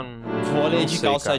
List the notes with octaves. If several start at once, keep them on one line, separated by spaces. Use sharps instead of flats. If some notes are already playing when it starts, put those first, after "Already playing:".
F#3 A3 D4 E4 F4 G4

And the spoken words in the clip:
Não, vôlei não de sei, calça cara.